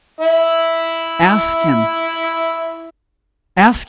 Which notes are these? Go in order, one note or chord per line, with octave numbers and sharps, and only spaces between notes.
E4 E5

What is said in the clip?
Ask Him. Ask